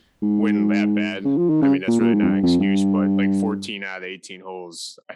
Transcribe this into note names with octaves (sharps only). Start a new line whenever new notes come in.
G#2
C#3
F3
D#3
C#3
A#2
A#2
G#2
F2
G2
F2
G2